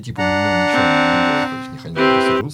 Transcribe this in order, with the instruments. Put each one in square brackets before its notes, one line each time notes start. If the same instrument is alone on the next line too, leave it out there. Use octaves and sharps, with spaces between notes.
[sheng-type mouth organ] D4 F#5 A#5
[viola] C4
[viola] C4 G4 [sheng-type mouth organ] E4 B4